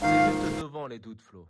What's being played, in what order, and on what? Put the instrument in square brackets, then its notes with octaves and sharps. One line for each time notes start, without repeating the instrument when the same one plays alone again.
[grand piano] G#2 D#3 A#3 F4 [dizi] F5